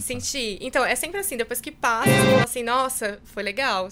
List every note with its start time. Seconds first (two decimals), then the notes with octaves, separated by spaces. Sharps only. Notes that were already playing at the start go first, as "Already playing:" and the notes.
2.06 C2 A2 C#3 G4 C5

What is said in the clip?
Senti. Então, é sempre assim, depois que passa, você fala assim, nossa, foi legal.